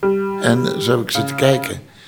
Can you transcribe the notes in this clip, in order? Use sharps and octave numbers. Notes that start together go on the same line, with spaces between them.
G3
C#3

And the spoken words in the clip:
En zo heb ik zitten kijken.